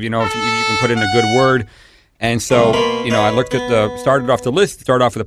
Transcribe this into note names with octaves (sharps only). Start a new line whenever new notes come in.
A4
F#5
C2 F3 A3
B2 A#3 A#4 B5 C6
B4 C#5 D#5 F5
B3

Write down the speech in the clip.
you know, if, you can put in a good word. And so, you know, I looked at the, started off the list, started off with